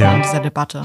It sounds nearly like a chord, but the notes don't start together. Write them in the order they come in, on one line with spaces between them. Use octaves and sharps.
D5 G5 B5